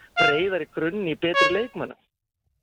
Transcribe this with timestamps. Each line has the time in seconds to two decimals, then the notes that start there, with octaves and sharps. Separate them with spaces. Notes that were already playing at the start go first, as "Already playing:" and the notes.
0.18 F5
1.35 C#5